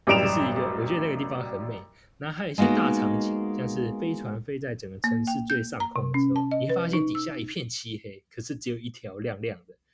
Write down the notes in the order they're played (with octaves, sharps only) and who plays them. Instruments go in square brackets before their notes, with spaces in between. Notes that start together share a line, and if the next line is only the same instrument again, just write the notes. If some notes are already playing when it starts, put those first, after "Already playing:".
[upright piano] A1 F#2 G3 D7 E7 F7
[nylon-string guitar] G#3 A#3 B3 D#4 F#4
[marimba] A#3
G5
G6
A#5
C3
C#4
A5
D#5
B4
D#4
E6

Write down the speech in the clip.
这是一个我觉得那个地方很美。然后还有一些大场景，像是飞船飞在整个城市最上空的时候，你会发现底下一片漆黑，可是只有一条亮亮的。